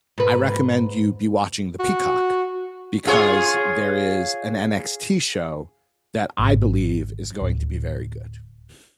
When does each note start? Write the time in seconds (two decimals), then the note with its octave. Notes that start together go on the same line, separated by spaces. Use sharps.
0.18 G#2 B4
1.80 F#4
3.07 F4 G#4 C#5
6.39 G#1
7.42 D1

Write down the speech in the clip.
I recommend you be watching the Peacock because there is an NXT show that I believe is going to be very good.